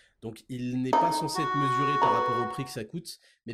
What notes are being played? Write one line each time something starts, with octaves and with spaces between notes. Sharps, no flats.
D#4
F#4
B4 A#5